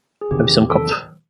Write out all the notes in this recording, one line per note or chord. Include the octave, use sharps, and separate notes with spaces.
G#4
E2 C3 D#3 G4
A4